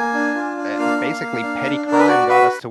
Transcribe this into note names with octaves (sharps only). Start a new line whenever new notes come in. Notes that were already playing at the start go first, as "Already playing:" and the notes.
Already playing: A#3 G#5
D4
F4
D4
A#3 F5
A#3
A#3
D4
D4
D4
A#4
B4
F#4 D5
F#4 B4